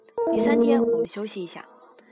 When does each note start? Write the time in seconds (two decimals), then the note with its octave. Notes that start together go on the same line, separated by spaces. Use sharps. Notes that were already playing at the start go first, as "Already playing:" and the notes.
0.18 A#4
0.27 E4
0.36 A3
0.45 A#3